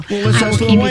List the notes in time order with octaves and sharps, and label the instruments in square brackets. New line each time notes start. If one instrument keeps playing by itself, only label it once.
[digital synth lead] A#2
C#7
G2
G#3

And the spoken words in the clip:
go. Well, let's I will ask Lil keep Wayne.